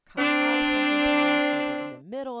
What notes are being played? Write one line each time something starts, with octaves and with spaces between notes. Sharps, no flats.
C4 D4